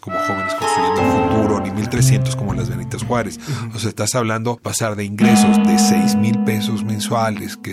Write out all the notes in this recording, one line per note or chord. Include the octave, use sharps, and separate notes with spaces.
D4 E5
G#4 A4 G#5 A#5 C6
F1 A#1 C4 C#4 C5
C3
A2
A#3
G#3 A3 B3 A#4 B4 F#5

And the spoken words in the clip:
como jóvenes construyendo el futuro, ni 1.300 como las Benitas Juárez. O sea, estás hablando pasar de ingresos de 6.000 pesos mensuales, que